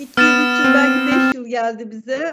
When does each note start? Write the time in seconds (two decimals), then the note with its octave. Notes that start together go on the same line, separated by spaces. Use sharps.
0.17 B3 F6 A6 E7
0.64 C4
1.12 C4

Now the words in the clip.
iki yıl, üç yıl, belki beş yıl geldi bize.